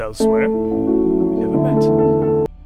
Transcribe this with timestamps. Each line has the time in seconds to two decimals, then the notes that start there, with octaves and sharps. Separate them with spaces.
0.20 A3 A4
0.37 A3
0.53 A2
0.71 A1
0.87 A2 F#4
1.04 F#3
1.20 F#3
1.37 A3
1.54 D3 E4
1.71 A3
1.77 A4
1.87 E2
1.99 A4
2.05 A3
2.22 A4